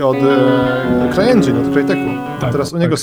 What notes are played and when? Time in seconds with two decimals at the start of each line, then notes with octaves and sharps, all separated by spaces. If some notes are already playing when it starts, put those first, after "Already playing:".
0.13 C#3 B3
0.30 B4
0.48 B3
0.66 F4
0.84 F2 B2
1.01 D3
1.19 F2 C#3
1.37 F3
1.54 F#3
1.72 F#3
1.90 F#4
2.07 B3
2.26 D3
2.43 F2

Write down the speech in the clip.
od e, CryEngine, od Cryteku, bo tak, teraz u niego tak.